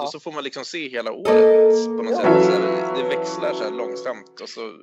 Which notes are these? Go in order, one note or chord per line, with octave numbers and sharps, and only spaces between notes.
A#3 A4 D#5
E3 F#3 C#4 F4 A4 E5